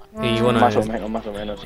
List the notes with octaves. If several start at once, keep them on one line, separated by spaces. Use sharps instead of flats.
A3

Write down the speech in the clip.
Y bueno, más en, o menos, más o menos.